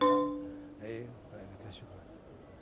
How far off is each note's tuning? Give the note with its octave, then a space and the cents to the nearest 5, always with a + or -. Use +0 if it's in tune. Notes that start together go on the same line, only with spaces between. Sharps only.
D4 +0 B4 +40